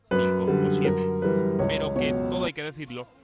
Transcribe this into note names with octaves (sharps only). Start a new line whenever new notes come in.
F#2 B4
D3 G3
F#2 A#4
E3 G3 B4
C#2 C#5
B2 F#3 C#5